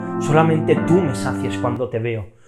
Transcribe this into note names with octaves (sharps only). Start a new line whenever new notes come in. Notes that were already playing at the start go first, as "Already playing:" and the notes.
Already playing: A2 F3 C4
G2 G3 D4